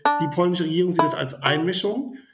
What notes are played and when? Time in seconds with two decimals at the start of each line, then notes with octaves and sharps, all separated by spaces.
0.05 D4
0.99 E4
1.46 F#4